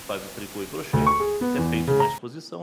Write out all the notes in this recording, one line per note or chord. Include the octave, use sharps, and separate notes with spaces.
D2
C#6
G#4
B3
E2
C#3
A#5